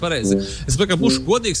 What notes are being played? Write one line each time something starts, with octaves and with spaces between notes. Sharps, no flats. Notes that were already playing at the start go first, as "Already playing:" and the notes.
G2
C3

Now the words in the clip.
pareizi, es domāju, ka būšu godīgs,